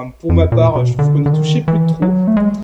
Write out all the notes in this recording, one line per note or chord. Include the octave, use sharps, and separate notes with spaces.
F2
A#2
B2
D3
D3
D#3
E3
F#3
A3
G#3